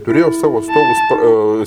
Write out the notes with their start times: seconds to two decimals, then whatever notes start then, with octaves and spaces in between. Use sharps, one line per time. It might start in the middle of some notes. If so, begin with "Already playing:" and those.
0.09 E4
0.70 A5
1.15 D#4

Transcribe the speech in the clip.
jie turėjo savo stovus uh,